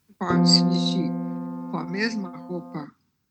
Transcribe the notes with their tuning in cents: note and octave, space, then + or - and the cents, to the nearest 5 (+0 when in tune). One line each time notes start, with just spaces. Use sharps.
F3 +0 B3 +40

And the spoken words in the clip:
pode se vestir com a mesma roupa,